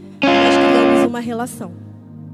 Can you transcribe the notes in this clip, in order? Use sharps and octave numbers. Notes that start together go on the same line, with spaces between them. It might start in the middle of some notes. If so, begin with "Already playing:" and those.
C#4 F4